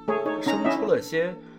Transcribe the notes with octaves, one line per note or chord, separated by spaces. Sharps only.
A3 G#4 C#5
D#4 C#5
C#4 D#4 A#5
C#4 E4 D#5 E5